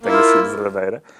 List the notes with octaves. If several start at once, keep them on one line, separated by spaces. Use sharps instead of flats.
A#3 E4 F4